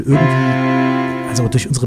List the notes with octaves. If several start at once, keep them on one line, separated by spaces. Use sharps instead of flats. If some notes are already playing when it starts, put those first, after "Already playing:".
C3 E4 F4